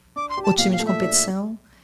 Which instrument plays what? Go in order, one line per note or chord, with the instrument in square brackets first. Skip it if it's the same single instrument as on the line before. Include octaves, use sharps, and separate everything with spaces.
[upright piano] D4 [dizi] D6
[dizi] C6
[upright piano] G4
[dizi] A5
[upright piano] A#2 [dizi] F5
[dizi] F5
[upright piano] A3
[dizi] E5
[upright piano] D4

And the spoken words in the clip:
o time de competição